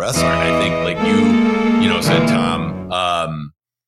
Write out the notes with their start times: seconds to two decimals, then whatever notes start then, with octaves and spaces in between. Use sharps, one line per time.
0.14 E2 E3 D#5
0.97 G#3 A#3 A4
2.03 A#2 D3 E3 G#3 A#3
2.44 F#2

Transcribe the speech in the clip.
wrestler. And I think like you, you know, said Tom, um,